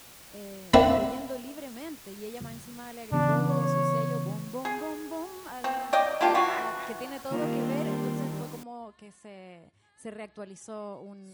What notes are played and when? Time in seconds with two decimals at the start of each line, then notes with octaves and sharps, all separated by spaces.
0.74 A#3 C4 D4 E4 F#5
3.12 C#3 E3 B3 D4
3.49 C#5
4.65 G#4
5.64 C4
5.93 D5 D#5 G5
6.21 A#3 D4 F4 G4
6.35 E3 F4 F#4
7.31 D#3 G3 A#3 C4 D4 F4 A#4